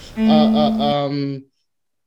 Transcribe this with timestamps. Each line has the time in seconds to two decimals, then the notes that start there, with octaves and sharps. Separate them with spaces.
0.16 A3